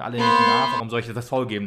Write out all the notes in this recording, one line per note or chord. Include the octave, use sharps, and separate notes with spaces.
A#3 B3 C5